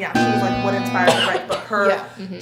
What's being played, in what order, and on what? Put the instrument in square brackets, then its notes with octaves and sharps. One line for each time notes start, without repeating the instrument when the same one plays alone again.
[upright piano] A#2 [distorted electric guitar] B3 [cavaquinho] D#5 G5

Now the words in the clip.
Yeah, she was like, "What inspired her to write?" But her Yeah, mhm.